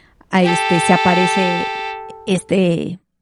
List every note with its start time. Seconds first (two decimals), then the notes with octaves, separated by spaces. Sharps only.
0.43 G4 A4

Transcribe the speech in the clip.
a este se aparece este